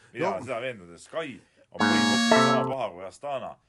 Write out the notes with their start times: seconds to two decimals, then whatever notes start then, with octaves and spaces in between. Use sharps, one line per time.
1.80 G#2 A#3 C#5
2.31 C3 A4 E5